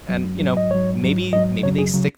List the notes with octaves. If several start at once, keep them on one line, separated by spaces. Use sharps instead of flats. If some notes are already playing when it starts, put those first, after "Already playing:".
F#2 F#3
G#2 F#3
D#5
G#2 F#3 C#5
G#2 F#3
G#2 F#3 D#5
F#2 C#3 F#3 C#5
G#4
C#3 F#3